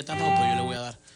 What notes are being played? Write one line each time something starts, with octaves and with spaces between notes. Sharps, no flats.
G2 F3 G4 G5